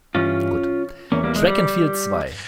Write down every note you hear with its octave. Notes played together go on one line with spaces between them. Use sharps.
G2 E3 C#4 F4
E2 E3 A#3 C#4
G3 A#3
G#3
G3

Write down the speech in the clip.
Gut. Track and Field 2.